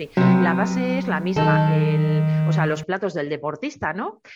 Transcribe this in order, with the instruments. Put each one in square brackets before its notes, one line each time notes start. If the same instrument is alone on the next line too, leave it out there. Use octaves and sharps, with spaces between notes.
[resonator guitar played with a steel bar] C3 B3 [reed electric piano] F#3
[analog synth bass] D#3 [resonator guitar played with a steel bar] D#4 A4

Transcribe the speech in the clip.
Y la base es la misma. El, o sea, los platos del deportista, ¿no?